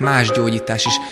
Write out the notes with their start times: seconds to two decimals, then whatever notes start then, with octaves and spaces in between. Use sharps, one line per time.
0.03 G4 D#5 D#6
0.28 D4 G4 B4 C5 D#6
0.86 C#4 G#5 B5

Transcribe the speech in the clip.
más gyógyítás is.